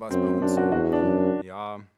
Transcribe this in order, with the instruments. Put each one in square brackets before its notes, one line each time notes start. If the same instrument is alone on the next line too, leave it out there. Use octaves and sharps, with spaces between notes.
[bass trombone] F#2 [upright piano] C4
[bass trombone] F#2 [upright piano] D4
[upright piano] F#4
[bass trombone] E2 [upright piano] F#4
[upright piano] D4
[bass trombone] F#2